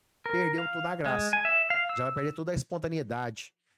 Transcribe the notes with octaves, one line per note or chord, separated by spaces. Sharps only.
A#4
F5
G#3
G#5
E5
F5
E6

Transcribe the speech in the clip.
perdeu toda a graça. Já vai perder toda a espontaneidade